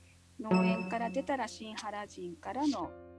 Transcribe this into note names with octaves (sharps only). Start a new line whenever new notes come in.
F#3 E7